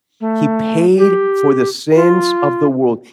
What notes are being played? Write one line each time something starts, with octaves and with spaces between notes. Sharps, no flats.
A3
G4
F4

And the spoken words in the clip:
he paid for the sins of the world.